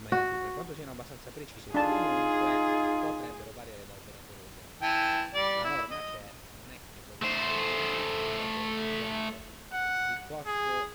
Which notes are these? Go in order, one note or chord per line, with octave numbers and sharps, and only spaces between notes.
F#4
D4 D#4 F4 G#4 A5
E3 G5 A5
G3 D5
E4
D#5
A3 C5
F#5
G#4